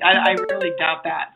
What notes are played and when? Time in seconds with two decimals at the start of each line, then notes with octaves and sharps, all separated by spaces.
0.14 A#3
0.25 D5
0.37 A4
0.49 C#5
0.61 C5